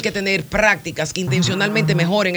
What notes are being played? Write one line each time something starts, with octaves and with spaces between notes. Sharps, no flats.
C3
F3
A#2
D#3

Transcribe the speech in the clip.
que tener prácticas que intencionalmente mejoren